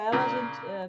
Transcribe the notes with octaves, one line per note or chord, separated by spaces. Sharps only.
A#2 C#3 A#5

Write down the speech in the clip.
ela a gente é,